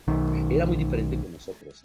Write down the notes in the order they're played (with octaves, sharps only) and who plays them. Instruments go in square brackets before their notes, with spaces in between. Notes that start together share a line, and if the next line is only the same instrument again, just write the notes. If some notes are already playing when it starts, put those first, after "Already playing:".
[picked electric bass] B1 D#3